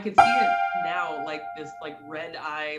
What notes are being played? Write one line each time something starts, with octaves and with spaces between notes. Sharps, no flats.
F5 G5